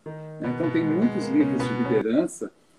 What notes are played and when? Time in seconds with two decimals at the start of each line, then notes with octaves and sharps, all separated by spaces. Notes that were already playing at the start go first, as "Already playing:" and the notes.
0.06 D#3 D#4
0.44 B2 B3
0.63 B2 B3
0.83 G#3
1.02 G#3
1.21 A#3
1.40 C#3 C#4
1.59 B2 B3
1.85 C#3 C#4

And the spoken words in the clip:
Né? Então, tem muitos livros de liderança,